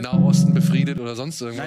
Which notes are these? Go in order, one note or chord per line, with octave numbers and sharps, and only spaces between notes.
C#3 E3 F#3